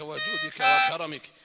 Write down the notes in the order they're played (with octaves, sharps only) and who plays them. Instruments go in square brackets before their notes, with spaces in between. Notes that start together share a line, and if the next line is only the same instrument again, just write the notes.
[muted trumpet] D#5
[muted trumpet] B3 [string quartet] G5 E6